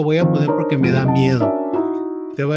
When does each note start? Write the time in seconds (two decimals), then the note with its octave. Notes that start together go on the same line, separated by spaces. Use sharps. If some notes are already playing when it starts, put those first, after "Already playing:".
0.21 D#3 F3 C4 F4
0.47 D4 D#4 A#4 C5 C#5
0.81 F2 B2 G#3 F4 D7
1.04 F#1 D#5 F#5 A5
1.40 C#4 D4 F#4 A#4 D5 E5
1.73 D#4 E4 F#4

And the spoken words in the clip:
voy a poner porque me da miedo te va